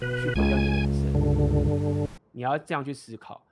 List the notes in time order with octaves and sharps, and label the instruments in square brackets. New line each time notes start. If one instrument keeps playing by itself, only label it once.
[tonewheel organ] B2 B4
[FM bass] C#2 [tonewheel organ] G#5
[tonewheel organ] G2 D3